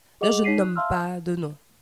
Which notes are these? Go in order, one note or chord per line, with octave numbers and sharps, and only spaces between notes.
G#4 D#5 F#5 D6 F7 F#7
D#4 C#5 B6 C7 D#7
F#6
E5 F5 A5 C6 E6 F6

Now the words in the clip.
D'ailleurs, je ne nomme pas de nom,